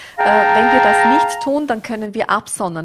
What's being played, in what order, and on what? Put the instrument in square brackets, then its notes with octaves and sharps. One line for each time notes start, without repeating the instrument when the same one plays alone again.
[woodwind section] G#4 F5 G5 A5 A#5